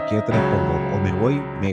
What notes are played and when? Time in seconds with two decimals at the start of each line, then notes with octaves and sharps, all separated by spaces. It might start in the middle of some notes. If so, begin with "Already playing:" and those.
Already playing: D#3 C4 C#4 D#4 D#5 E5
0.31 C#2 C#3 F#3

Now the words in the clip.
qué tres pongo? O me voy, me